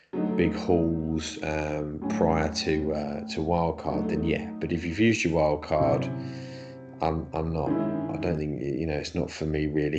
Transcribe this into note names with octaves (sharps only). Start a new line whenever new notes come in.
F#3 A3 D#4
A2 F#3 C#4
F#3 A3 D#4
C3 F#3 C#4 E4
D#3 G#3 C#4 E4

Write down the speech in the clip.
big hauls um, prior to uh, to wild card, then yeah. But if you've used your wild card, I'm I'm not. I don't think you know it's not for me really.